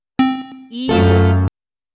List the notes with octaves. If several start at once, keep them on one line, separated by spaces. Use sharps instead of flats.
C4
F#2 A3 F4 A4